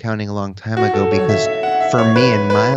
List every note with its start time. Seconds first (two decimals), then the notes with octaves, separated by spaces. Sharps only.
0.77 F#4
0.94 A4
1.12 C#5
1.29 E5
1.45 E5
1.63 F#5
1.80 E5
1.98 C#5
2.16 B4
2.50 B4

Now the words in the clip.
counting a long time ago Uh-huh. because for me in my